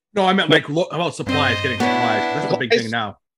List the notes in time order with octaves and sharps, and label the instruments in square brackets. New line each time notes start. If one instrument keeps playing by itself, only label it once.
[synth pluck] G2 C4 [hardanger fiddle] C5 D#5
[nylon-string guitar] B3 [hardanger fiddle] D4 E4 [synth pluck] F#4 C#5